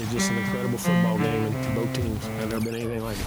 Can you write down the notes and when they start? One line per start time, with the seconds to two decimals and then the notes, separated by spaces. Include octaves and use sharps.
0.15 G3
0.83 F3
1.18 D3
1.52 C3
2.21 A2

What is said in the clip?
It's just an incredible football game, and both teams have never been anything like it.